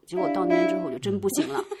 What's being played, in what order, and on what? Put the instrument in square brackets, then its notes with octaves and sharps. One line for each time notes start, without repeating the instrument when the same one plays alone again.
[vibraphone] D4 G4 D5 F5 [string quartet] E4
[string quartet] E4